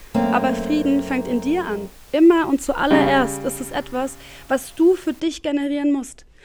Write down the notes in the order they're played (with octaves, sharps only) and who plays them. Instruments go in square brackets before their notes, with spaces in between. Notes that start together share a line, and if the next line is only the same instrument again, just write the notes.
[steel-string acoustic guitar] F#2 A3 A#3 C4 A#5
[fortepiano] C#3 G3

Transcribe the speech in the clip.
Aber Frieden fängt in dir an. Immer und zuallererst ist es etwas, was du für dich generieren musst.